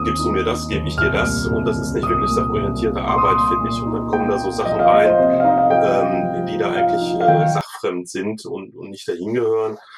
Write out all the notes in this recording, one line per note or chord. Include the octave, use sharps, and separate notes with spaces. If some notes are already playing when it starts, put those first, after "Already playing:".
Already playing: D#2 D#3 C4 D#4 D#6
D#4
D#4
D#2
C2 F6
A#2
C2
C2
C2 D#6
A#2
C2
A#3
A#2 C6
D#6
C6
A#3
A#2
D#4
A#3 G5
A#3
F3 D#5
F5
A#3 D#5
C5
C3 D#5
F5
D#4 D#5
F5
F3 G5
F3
F3
F3
F3 F5
D#4
F5
D#3 G5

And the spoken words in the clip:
gibst du mir das, gebe ich dir das und das ist nicht wirklich sachorientierte Arbeit, finde ich. Und dann kommen da so Sachen rein, ähm, die da eigentlich äh, sachfremd sind und, und nicht dahin gehören.